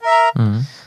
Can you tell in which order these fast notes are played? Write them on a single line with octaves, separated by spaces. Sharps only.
A#4 E5 A#5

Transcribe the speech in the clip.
Mhm.